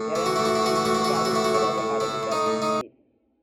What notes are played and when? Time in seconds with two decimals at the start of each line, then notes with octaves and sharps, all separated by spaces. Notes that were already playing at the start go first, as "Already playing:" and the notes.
Already playing: A2
0.15 E3 E4
0.26 F#4
0.36 A2 E4
0.45 F#4
0.55 E4
0.63 E3 F#4
0.76 E4
0.85 A2 F#4
0.95 E4
1.05 E3 F#4
1.15 E4
1.25 F#4
1.31 A2 E4
1.44 F#4
1.55 A2 E4
1.78 A2
2.00 A2 E4
2.23 A2
2.32 D#4
2.46 A2
2.62 D#4